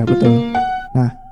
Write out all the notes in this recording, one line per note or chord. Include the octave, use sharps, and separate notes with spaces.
F4
A#3
F#5